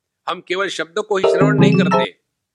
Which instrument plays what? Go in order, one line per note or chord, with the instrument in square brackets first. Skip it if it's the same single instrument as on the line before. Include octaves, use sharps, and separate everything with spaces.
[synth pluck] G4 A4 A#4 C#5 D#5 E5
D#3 C4 G#4
C#3 E3 G3 C4 G#4
F#3 E7
G#4 C5 E5 A5 A#5 E6